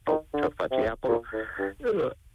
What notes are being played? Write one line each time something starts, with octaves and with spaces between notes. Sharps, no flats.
D#3
D3
C3
A#2
A2
G2